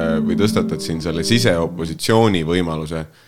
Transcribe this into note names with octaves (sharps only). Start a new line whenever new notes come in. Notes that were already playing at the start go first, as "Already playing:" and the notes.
Already playing: A3
G3
F2
G3
D#3
D#3
G3
F2
F2
D#3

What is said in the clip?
või tõstatad siin selle siseopositsiooni võimaluse,